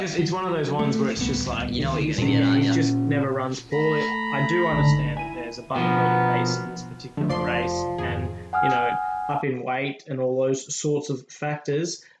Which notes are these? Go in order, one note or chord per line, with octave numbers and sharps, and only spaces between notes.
F#3
A3
D1 C2 B3
C#2 D#3
A#2 C#4
A3 A#5 B5
G#1 D3
E4 G#5 D#7
B2 F3 B3 A#4
D3 F3 A3
F1 F3 D5 C6
F2 G#2 D#3 G#4
F#5 G#5 D#6 F6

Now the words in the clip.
just it's one of those ones where it's just like You know what you're gonna get. Yeah, he just never runs poorly. I do understand that there's a bucket load of pace in this particular race, and you know up in weight and all those sorts of factors.